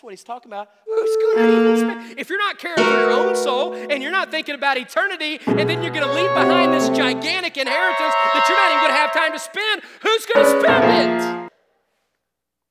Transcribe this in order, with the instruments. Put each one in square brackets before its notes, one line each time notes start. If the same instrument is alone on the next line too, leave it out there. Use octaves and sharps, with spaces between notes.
[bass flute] A4
[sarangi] A#3
[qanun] A3 F#4 A#4 B4
[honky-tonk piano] B2 G#3
[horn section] C#5
[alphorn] C3 [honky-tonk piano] F#4 G4
[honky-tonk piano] A3
[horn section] C5 C#5 E5 A#5
[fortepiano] G#3 C#4 B4 C#5 D5
C2 A3 B3 A#4 E5
F3 A#3 G#4 E5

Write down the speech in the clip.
what he's talking about. Who's going to even spend? If you're not caring for your own soul and you're not thinking about eternity, and then you're going to leave behind this gigantic inheritance that you're not even going to have time to spend, who's going to spend it?